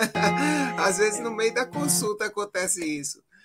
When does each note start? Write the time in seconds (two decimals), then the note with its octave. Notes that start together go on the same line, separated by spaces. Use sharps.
0.15 F3 G#4
1.73 D3 F3 A3